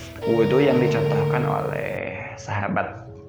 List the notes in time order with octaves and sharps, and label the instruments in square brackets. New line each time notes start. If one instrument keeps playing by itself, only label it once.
[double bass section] D3 A3 [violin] A#4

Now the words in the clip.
wudu yang dicontohkan oleh sahabat